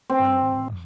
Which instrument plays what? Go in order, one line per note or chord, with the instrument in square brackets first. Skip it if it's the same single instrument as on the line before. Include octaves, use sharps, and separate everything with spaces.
[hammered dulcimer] C4